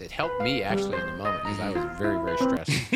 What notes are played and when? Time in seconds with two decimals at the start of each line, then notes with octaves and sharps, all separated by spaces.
0.23 B4
0.40 F5
0.70 G3
0.93 C5
1.25 D#5
1.45 A#5
1.75 F4
2.04 E4
2.27 B4
2.41 C4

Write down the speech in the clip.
It helped me actually in the moment because I was very, very stressed